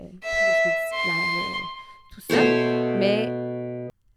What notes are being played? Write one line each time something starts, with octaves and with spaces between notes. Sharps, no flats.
E5
C6
B2 A3 C5 C#5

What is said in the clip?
pluridisciplinaire, là, tout ça. Mais